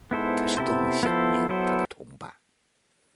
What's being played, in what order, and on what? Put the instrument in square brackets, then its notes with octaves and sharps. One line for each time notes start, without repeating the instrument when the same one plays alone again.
[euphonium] G#2 [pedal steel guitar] B3 E4 A4 C5
[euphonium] C3 [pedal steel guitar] B3 E4 A4 C5
[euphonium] F3 [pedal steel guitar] B3 E4 A4 C5
[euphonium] F#3 [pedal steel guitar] B3 E4 A4 C5